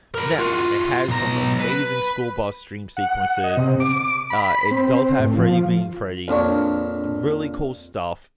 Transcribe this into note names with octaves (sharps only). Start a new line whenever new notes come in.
A#4 B5
F4 F#4
B1 A#5
B4
F#5
D#5
C3
D6
B5
C4
A2
F3
A#1 F2 D4 C#5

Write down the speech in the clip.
now, it has some amazing school bus dream sequences. Uh, it does have Freddy being Freddy. Really cool stuff.